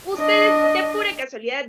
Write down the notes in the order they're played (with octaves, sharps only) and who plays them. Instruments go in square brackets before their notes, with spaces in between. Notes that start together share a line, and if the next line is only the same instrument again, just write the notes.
[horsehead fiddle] D4 D#5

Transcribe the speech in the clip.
ustedes de pura casualidad